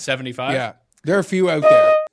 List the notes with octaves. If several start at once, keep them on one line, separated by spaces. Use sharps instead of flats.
D#5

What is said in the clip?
75? Yeah. There are a few out there.